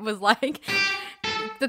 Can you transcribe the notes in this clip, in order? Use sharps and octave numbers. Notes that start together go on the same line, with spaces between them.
G4
A4